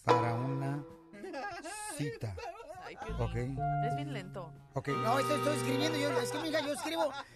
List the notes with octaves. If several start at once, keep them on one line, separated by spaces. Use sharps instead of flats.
E3 B4
A1
D3 F5
C#3
B2 G4 A#4 D#6
B4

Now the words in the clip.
Para una cita. Ay, Piolín. Ok. Es bien lento. Ok, no, estoy, estoy escribiendo yo, es que mija, yo escribo,